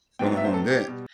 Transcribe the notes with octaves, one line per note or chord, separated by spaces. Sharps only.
A2 F#3 B3 D4 G5
E5
C5
A4
G4
B2 G3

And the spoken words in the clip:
この本で